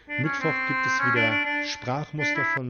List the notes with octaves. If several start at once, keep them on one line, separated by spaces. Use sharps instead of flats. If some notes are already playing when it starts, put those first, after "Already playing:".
D4
C#4
C4
C#4
D4
D4
D4
D4
E4